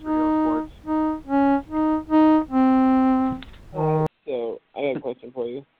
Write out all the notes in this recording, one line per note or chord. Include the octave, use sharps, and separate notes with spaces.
D#4
D#4
C#4
D#4
D#4
C4
D#3